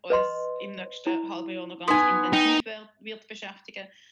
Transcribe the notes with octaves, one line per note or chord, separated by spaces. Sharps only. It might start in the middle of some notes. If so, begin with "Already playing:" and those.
B4 D#5 C6
E4
B3 D#4 G#5 C6
D#4 G5